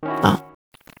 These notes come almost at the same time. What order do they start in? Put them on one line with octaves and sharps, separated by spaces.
D#3 C#4 E4 F#4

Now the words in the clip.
啊？